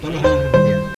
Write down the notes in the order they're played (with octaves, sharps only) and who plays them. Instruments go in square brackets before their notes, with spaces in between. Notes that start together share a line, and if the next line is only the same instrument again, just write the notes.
[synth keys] D#2 [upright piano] C5
[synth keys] D#3 G3 [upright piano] C5